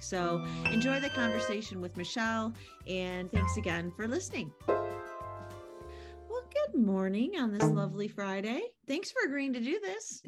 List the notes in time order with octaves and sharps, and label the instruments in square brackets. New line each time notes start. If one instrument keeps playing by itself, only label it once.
[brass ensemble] E3 B3 [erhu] D6
[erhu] G6 [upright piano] E7
[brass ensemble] F2 A#3 [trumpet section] C5 D#5
[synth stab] F2 C6
[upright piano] F4 G#4 A4 C5 D#5 E5
[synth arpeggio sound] D#3 A3